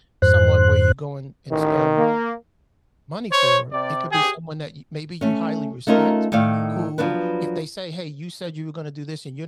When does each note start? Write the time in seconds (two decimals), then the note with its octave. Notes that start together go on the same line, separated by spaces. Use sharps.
0.22 F2 G#2 C5 F#6
1.51 A1 D#3
1.97 A#3
3.31 C5 C#5
3.72 C3 D5
4.11 G4 G#4
5.21 A3 C#4
5.87 A3 C#4 D#4 F4 A#4
6.32 A2 D#3 D5 F5
6.98 F3 F#3 B3 D4 B4